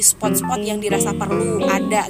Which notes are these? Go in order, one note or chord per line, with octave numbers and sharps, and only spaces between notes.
F2 C3 F#3 G3
F2 A5
G#3
F2 D#3 F#3 A#3
G2 D3 F3 F4 B4 D6
F#3 G3 A#3 C4 C#4 C#5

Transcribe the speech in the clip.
spot-spot yang dirasa perlu ada